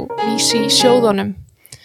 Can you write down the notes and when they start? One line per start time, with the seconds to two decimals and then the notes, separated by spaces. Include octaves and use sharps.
0.10 A#4
0.18 G#4
0.25 C#4
0.33 D#4
0.49 C4 A#4
0.57 C#4
0.80 G3 G#4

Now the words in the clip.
vísi sjóðunum